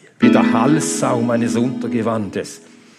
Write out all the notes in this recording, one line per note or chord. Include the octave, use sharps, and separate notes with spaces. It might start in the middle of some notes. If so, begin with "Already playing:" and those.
A3 B3 D4 E4 G#4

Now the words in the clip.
wie der Halssaum eines Untergewandes.